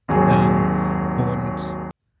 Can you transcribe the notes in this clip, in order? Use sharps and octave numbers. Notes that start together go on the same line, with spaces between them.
G#1 D#2 F#3 G#4 C#5